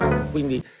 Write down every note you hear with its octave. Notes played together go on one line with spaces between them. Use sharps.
D2 D3 F#3 A#3 A#4
B3 B4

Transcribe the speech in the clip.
Ecco. Quindi